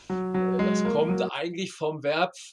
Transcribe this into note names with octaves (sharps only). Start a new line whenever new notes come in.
F#3
F#3
G#3
A#3
F#3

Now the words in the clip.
Äh, das kommt eigentlich vom Verb